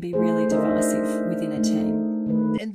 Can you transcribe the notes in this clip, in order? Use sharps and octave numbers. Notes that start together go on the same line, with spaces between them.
A3 E4 G#4 C5
D4 D#4 A#4 C5 D#5 E5
A3 D#4
D#3 A3 B4